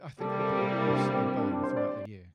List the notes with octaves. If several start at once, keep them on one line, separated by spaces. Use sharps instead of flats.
C3 G3 A#3 A4
A4
G4
E4
D4
C4
D4
D4
C5
D5